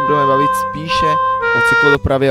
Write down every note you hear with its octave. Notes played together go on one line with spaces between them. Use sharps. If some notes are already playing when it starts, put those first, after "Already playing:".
Already playing: C5
C5
A#4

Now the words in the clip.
budeme bavit spíše o cyklodopravě